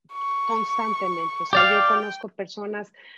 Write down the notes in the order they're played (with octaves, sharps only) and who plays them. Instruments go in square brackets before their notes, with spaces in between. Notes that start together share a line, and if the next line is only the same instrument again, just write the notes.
[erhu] C#6
[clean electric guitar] G4 D5 F5 [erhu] G5